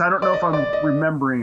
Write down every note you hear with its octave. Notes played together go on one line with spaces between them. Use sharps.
D5
D#5
D5
D#5